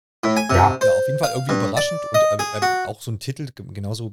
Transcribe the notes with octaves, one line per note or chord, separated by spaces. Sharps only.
A2
G#5
C3
C5
F5
G2
D5
D#5
G#4
F#4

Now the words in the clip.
Ja. Ja, auf jeden Fall irgendwie überraschend und äh, äh auch so ein Titel, genauso ein